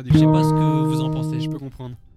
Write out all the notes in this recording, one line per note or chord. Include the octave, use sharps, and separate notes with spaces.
D#3 D#4